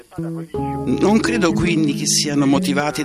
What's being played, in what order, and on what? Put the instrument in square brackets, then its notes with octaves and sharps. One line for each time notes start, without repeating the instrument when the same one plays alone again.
[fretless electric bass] E3
[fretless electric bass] D#2 C#3 [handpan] G#4
[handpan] E4
[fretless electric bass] D#3 G#3 A3
[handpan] F#3